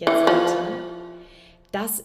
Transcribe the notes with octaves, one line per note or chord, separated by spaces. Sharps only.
E3
F3